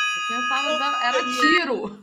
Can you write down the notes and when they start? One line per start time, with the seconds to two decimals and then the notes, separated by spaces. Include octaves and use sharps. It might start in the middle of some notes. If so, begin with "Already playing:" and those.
Already playing: D#6 G#6 D#7 F#7
0.56 D#6 G#6 D#7 F#7
1.40 D#6 A#6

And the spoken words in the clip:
Eu tinha tava, era tiro.